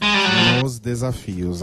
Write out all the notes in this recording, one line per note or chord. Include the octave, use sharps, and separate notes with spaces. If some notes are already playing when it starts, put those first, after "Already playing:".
G#3
G3
F#3
F3